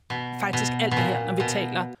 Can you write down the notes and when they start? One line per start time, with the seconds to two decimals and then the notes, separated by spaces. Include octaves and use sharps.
0.10 B2
0.53 B2
0.91 B2
0.97 A#2
1.40 B2